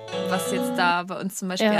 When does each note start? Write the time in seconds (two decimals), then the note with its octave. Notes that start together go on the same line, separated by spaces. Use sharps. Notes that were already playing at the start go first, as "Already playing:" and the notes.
Already playing: A2
0.08 F#4
0.12 E3 F#3 E4
0.29 F#4
0.34 E3 E4
0.45 B3
0.56 C#4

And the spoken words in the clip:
was jetzt da bei uns zum Beispiel ja.